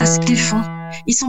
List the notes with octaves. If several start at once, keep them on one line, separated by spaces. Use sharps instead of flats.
E3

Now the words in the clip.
à ce qu'ils font. Ils sont